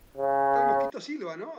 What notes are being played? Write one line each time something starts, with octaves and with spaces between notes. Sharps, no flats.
C#3